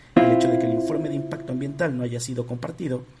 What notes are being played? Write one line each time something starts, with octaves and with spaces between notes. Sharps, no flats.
C4 E4 F4